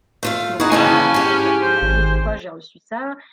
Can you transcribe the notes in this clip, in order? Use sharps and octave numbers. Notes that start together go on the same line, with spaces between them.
A3 F4 F5
D#4 E4 F#4 G#4
C#3 E3 A#3 C#4 E4 G#5 A5
G#2 G4
C5
G#1